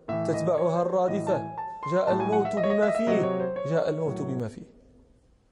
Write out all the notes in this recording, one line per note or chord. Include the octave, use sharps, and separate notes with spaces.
A2 E3 E5
D#5
C#5
C5
C#5
A2 E3 D#5
A5
G#5
A5
C6
A2 F#3 A5
G#5
F#5
E5
D#5
C#5
D#5
E5
D#5
E5
C3 F#3 D#5
C#5
C5
C#5
A2 F#3